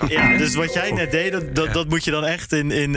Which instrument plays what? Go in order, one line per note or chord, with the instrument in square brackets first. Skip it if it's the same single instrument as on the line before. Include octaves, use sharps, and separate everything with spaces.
[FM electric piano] F2 G3 B3 [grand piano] A#6 C7 D#7
[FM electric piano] F#4 B4 C5